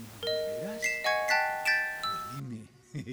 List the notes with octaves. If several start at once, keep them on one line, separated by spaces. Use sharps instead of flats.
A#4 D#5
B6 C7 E7
D#5 F#5 G#5 C#6 G#6 C#7
G5 A5 F#6 A6 B6 C7
G6 A6 B6 D7 E7
E6